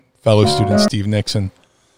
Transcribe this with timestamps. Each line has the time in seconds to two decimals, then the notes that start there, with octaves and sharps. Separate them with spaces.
0.43 D2 F#4 F5
0.71 G#3 C#5 D#5 E5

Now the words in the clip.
fellow student Steve Nixon,